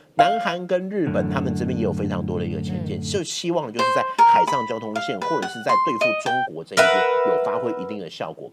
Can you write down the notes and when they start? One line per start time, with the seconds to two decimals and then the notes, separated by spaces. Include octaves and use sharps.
0.19 F5
1.07 F#2 A2 D3
3.79 C5
4.18 A#4
4.47 B5
4.95 F5
5.22 B4
5.42 F#5
5.69 C6
6.01 D#5
6.26 G5
6.77 A#4 B4 E5 F#5